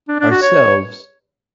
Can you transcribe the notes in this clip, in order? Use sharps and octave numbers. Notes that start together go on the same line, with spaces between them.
D4
D4
F#4
C#5